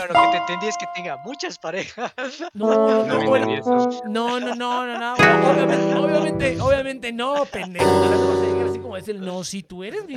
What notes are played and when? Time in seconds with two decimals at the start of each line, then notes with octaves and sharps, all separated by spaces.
0.15 F5 B5 C6
2.63 A3
3.11 A2
3.66 B3
5.19 E3 G3 F#4 G#4
7.79 F#2 D3 E3 F#3 G3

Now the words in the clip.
Pero lo que te entendí es que tenga muchas parejas. No, no, no. No no, no, no, no. Obviamente, obviamente, obviamente no, pendejo. O sea, no vas a llegar así como a decir, no, si tú eres mi